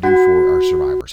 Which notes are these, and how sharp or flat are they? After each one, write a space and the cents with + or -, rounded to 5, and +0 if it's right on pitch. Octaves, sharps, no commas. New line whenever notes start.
F#4 +0 F#5 +0